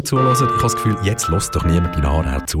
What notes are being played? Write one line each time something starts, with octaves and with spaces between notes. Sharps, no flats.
A#2 A3 D6
E6
F2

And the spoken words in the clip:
zulassen. Ich habe das Gefühl, jetzt lässt doch niemand in Aarau zu.